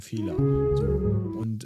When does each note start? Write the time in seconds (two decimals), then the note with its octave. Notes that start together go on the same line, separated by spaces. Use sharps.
0.15 D#4
0.23 E4
0.30 F#4
0.38 C#3 G#4
0.54 C#2
0.71 C#2
0.82 A#4
0.88 F#3 G#4
1.00 G#2 G#4
1.13 F#4
1.25 E4